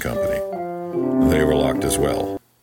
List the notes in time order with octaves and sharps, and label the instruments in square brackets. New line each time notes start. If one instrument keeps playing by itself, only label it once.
[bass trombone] G3 [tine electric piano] D5
[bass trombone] F3 [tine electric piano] F5
[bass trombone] C3 [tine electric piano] F4
[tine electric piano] D4
C4
D4
[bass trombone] G2 [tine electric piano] D4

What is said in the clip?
company. They were locked as well.